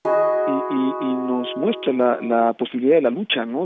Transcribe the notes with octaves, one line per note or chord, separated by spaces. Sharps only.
E4 F#4 G#4 D#5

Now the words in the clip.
y, y, nos muestra la, la, posibilidad de la lucha, ¿no?